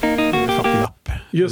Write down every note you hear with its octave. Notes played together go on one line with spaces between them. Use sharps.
A#3 D#4
D#4
A#3 F#4
G4
A#3 G4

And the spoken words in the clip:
eh, fattiglapp, Just.